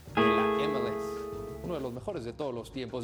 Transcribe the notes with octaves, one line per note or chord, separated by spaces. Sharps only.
A3 A#3 E4 G#4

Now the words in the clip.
de la MLS. Uno de los mejores de todos los tiempos.